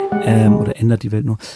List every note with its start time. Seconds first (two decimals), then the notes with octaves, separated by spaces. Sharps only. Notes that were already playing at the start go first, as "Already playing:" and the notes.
Already playing: G4
0.12 G#3 F#5
0.30 G#3
0.47 G#3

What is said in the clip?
ähm, oder ändert die Welt nur.